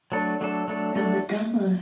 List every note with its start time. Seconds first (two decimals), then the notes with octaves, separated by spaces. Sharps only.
0.12 F#3 A3 D4 A4
0.41 F#3 A3 D4 A4
0.68 F#3 A3 D4 A4
0.96 F#3 A3 D4 A4